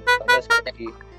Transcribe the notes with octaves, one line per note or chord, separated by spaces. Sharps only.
B4
B4
A#4